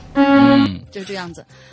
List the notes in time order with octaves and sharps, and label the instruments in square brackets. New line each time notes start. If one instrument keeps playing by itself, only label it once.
[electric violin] C#4